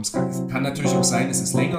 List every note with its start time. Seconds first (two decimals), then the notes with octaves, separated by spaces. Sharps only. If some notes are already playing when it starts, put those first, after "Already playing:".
0.14 C3 F#3 C4 E4
0.84 C3 F#3 C4 E4
1.55 C3 F#3 C4 E4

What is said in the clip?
Es kann, natürlich auch sein, es ist länger.